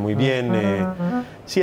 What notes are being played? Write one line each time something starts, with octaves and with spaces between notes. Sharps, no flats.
C#3
F#3
G3
F#3
F3
B3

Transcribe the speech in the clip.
muy bien. Eh, sí,